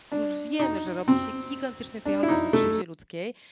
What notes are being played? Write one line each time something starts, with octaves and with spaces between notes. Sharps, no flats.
D4
D#4
C4
D4
E4
D#4
A3